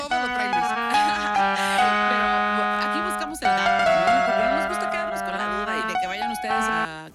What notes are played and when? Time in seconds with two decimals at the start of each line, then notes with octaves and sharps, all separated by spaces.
0.11 B3 F#5
0.53 B3 G#5
0.61 A#3
0.68 A3
0.76 A#3
0.94 G#3 G#5
1.15 G#3
1.36 G3 G5
1.57 G3
1.78 G#3 F#5
3.44 G3 F#5
3.66 F5
3.79 F5
3.86 F#3 E5
4.07 F5
4.28 G3
4.49 G3
4.69 G#3
4.90 G#3
5.11 G3
5.31 G3
5.38 G#3
5.67 A3
5.95 F#5
6.22 G#5
6.49 A3 G5